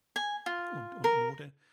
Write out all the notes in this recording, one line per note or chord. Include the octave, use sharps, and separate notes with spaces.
G#5
F4
A#4